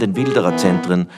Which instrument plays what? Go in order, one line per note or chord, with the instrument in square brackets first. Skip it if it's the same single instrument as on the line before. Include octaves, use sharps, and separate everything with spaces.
[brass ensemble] G4 G#4
[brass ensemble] D#3 E3 [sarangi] B3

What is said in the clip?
den Wildererzentren,